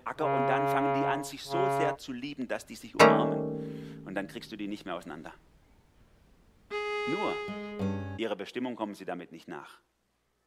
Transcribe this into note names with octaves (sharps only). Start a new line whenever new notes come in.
C#3
C#3
D#3 G3 A3 A#3 C#4 A#5
G#4
G#3
G2 C#4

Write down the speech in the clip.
Acker und dann fangen die an, sich so sehr zu lieben, dass die sich umarmen. Und dann kriegst du die nicht mehr auseinander. Nur ihrer Bestimmung kommen sie damit nicht nach.